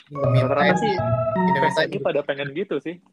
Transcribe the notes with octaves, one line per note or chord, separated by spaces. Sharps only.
C#5
B2 D#5
F#3 G#5
A#2 E5
F#3 A#5